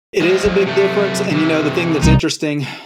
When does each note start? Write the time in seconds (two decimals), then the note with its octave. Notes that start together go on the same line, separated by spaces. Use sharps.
0.21 F3 G#3
0.45 F#3
0.66 C3 A3
1.31 C3 E3
2.02 C2 E3 D#4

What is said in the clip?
It is a big difference. And, you know, the thing that's interesting